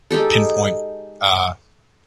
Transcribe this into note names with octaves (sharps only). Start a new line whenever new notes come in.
G#3 D#4 G4 A4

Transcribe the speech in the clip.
pinpoint uh,